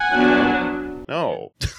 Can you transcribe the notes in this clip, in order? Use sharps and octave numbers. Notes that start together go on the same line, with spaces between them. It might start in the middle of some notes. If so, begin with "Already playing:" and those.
Already playing: F#5 G#5
F#3 B3 D4